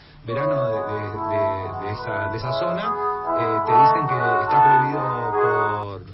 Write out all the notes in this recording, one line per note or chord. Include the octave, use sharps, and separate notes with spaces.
B3 E4 C#5
G#3 B3 F#4
A3 E4
G#3 B3 D#4 F#4
A3 E4 B4
G#3 C#4 E4
B3 F#4 G#4
G#3 B3 E4
A3 D#4 F#4 A4
G#3 C#4 F#4
B3 D#4 F#4 A4
G#3 B3 D#4
G#3 D#4 F#4 G#4